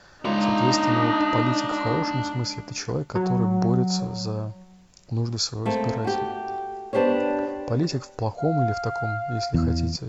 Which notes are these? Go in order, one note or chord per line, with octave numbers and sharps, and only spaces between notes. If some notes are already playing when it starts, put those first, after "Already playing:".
C#2 D4 D#4 A#5
F#3
A3 A#3 C4
F#4 G4
B3 D4 G4 C5 C#5
F5
E2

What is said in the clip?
Соответственно, вот политик в хорошем смысле это человек, который борется за нужды своего избирателя. Политик в плохом или в таком, если хотите,